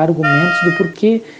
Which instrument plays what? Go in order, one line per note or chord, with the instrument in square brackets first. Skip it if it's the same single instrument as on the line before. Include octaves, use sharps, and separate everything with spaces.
[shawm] D#5 [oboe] F5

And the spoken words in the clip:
argumentos do porquê